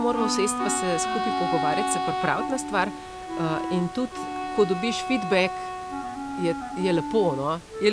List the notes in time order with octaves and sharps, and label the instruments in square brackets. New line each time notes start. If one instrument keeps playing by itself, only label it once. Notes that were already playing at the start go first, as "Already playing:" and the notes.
Already playing: [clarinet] D4
[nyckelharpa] B3
[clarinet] C#4 [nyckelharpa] F#4
[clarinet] B3
A3
C#4
[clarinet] D4 [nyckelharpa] F#4
[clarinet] E4
[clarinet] D4 [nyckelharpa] F#4
[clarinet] C#4
B3
C#4
B3
C#4
D4
A4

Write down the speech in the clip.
moramo usesti, pa se skupaj pogovarjati, se pripraviti na stvar. Uh, in tudi, ko dobiš feedback, je, je lepo, no? je